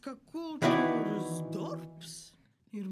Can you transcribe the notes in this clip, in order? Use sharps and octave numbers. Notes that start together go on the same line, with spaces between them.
D#3 E3 B3 E4 F#4 D5